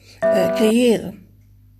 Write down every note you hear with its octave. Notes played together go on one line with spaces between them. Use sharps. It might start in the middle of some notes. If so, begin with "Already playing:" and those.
G3 B3 E5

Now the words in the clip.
uh, creëren.